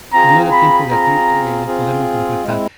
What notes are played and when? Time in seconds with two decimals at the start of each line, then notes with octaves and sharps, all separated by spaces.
0.13 C4 F4 G#4 A#5
0.52 B5
0.90 C4 F4 G#4 A#5
1.67 C4 F4 G#4
2.44 G#3 C4 E4